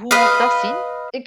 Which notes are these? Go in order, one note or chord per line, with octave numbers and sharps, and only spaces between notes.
B4 D#5 F5